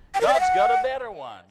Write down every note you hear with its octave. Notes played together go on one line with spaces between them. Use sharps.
G5
A#4
D5
E5
F#5